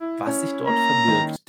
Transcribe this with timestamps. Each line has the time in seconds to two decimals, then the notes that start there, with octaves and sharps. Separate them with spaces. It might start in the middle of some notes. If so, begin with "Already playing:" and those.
Already playing: E4
0.27 C#4
0.67 A#3 A#5
1.08 D#3